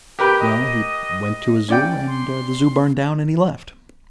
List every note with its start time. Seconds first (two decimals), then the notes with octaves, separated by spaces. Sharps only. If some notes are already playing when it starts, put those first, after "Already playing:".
0.19 G4 A#4 B4 G5
0.40 D#5
1.69 C#4 D5 G5
2.08 C6